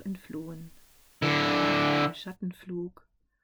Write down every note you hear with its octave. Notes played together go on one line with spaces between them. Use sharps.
D3 E4